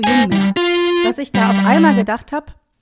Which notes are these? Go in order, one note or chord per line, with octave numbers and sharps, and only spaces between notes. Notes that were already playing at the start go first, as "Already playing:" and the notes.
C5 G#5
G3
F4
G3